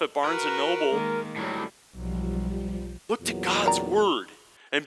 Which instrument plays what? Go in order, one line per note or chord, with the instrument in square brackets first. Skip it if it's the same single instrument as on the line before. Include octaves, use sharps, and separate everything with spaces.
[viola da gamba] F#4 B4 [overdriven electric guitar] A#4
[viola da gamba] D#3 G#3 A#3
[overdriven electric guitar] A2 F#3 [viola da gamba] G3
[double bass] B1 [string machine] F3 G3
[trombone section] E2 A#2 F#3
[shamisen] D#3 D5 A#5